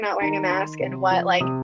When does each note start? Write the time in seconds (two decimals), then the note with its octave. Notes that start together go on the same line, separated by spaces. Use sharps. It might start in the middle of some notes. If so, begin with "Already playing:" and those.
0.21 D#3 A#5
0.50 D#3 C6
0.81 C3
1.11 F3
1.41 C3 D#6